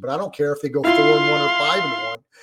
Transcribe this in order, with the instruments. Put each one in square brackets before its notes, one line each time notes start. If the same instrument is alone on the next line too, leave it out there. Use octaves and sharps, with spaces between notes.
[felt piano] E4 F4 [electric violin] F5 C6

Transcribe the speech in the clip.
But I don't care if they go four and one or five and one.